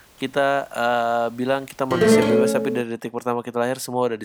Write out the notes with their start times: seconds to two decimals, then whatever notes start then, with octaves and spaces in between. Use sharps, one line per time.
1.91 F3
2.01 A3
2.11 D4
2.22 C#4